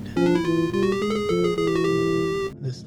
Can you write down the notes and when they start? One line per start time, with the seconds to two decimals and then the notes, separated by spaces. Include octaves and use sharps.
0.16 F3 C#4
0.26 D4
0.35 E4
0.45 E3 F4
0.73 G3 F4
0.83 F#4
0.92 G4
1.01 G#3 G#4
1.10 A4
1.16 G#4
1.30 F3 A4
1.44 G#4
1.58 E3 G#4
1.67 G4
1.76 F#4
1.85 G4